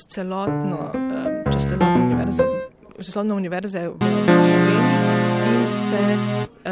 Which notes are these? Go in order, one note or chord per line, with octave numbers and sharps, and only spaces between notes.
D3
C4
D#4
C#2
F3
B2
E2
C5
B2 G#3
F3 D4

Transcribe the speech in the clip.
celotno, čez celotno univerzo, celotno univerze v Sloveniji in se eh,